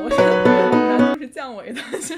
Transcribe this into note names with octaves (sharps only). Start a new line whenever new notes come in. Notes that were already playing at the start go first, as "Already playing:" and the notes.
Already playing: D#4
C#5
F#3 B4
B4
B3 A4
F#4
B3 D#4
B3 C#4